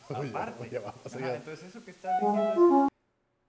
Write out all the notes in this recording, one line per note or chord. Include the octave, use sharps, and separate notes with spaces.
F#5
G#3
E5
F4
C#4